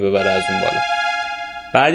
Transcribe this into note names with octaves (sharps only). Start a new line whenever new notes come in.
F5 G#5